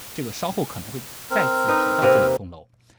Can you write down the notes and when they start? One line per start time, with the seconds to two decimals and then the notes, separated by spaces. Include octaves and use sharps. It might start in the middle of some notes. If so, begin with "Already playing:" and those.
1.30 C4 A#4
1.68 D#4 B4
2.02 C3 A#3 B4